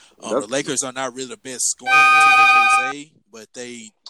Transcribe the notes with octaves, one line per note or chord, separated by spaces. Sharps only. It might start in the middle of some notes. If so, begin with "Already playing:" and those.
G5 D#6